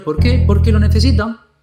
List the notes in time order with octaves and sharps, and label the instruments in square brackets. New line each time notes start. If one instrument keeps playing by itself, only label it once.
[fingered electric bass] E1